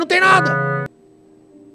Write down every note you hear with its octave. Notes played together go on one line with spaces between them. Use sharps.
C#3 E3 B3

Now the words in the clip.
não tem nada.